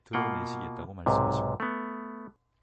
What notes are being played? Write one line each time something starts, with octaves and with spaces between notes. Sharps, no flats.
B2 A#3 F4 F#5 G5
B1 G#2 C3
A3 B3